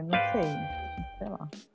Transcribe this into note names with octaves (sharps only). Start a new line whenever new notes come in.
B4 C5 D5 F5 G5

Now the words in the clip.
Não sei. Sei lá